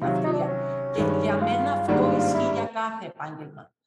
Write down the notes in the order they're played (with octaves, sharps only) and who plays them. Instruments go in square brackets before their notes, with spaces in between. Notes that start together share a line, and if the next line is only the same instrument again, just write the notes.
[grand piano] C3 D#3 F#3 [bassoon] F4
[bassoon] D#4
D4
C#4
[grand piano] G2 D#3 G#3
[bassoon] F4
[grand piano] G#2 D#3 G3 A#3 D4 [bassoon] F#4
[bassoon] F4
F4
E4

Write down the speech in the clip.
ναυτιλία. Και για μένα αυτό ισχύει για κάθε επάγγελμα.